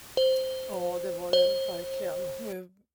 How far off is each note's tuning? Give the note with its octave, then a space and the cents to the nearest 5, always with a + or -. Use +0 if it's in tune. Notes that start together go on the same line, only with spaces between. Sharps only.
C5 +0
C5 +35